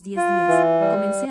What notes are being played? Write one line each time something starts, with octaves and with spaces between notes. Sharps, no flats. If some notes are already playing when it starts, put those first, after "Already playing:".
F4
E3
G3